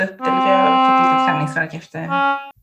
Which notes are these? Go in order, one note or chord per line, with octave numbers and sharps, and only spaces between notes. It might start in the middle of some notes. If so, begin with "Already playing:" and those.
C4
C#4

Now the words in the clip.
upp det för jag fick lite träningsvärk efter